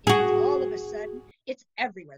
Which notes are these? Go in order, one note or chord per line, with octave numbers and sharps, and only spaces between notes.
F#4 G#4